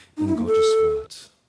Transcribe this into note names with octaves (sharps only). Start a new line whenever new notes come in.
D#4
E4
A#3
A4